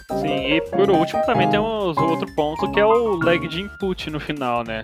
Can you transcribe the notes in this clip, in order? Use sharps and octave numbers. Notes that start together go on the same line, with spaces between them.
C#3 G3 C4 D#5 G5
F5
C5 D#5
C5
A#4 C#5
C#3 F3 G#3 C#5 F5
D#5 G5
D#5 G5
C3 D#3 G#3 F5 G#5
C3 G3 C#4 G#5 C6
A#5
C#3 G#3 C#4 G#5 C6
A#5 C#6
C6 D#6
A#5 C#6
C3 D#3 A#3 C#4 C#6 F6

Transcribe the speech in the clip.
Sim, e por último também tem um outro ponto que é o lag de input no final, né?